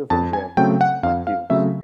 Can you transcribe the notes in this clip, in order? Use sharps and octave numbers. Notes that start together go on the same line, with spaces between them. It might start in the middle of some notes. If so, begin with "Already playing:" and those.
F2 A5
G#5
C#3 F#3 A3 C4 G5
F#5
F2 F5
F5
C#3 F#3 A3 C4 E5